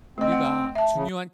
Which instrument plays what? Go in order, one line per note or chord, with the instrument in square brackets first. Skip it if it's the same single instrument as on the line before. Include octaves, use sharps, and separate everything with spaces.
[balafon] A3 D#5 [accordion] C4
[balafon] F#5
E5 A5
[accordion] C#3